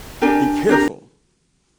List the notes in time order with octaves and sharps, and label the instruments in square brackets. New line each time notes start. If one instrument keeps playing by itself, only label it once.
[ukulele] D4 G4 A#4 G#5
D4 G4 A#4